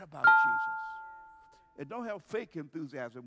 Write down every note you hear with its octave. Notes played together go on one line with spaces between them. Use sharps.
A5 F6